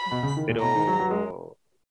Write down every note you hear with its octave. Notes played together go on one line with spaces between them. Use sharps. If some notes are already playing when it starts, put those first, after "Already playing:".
Already playing: B5
B2
C#3
D#3
A#2
B2 A#5
D#3
F#3
F#3
G#3